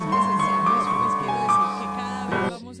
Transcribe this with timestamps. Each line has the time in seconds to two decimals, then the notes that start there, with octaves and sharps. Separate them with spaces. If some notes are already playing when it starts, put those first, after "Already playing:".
Already playing: G2 A3 C#6
0.12 C6
0.39 C#6
0.66 D6
0.87 C#6
1.28 G#5
1.49 D6
2.32 B2 G3